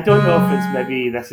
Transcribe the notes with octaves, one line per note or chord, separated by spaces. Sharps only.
C#3 G#3
F#3
G#3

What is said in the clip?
don't know if it's maybe this